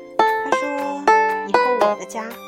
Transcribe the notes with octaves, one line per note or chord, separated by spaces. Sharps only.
A4
C5
A4
B4
G#3